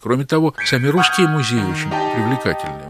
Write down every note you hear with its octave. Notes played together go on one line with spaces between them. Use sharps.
G6 G#6 B6 C#7 D7
F#5 C#6 D#6 F6 G6 G#6
D#3
D#4 G4 D#5 G5 A5